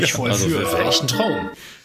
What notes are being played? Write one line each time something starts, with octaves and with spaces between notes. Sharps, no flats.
A#2
E4 B4 D5 E5 F#5 C#6
G#3 D4 A#4 A5 F6 A#6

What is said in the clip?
ich voll also für, wäre ja. echt ein Traum.